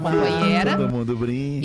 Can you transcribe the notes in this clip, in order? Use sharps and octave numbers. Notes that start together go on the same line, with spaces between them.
G#4
G3
G3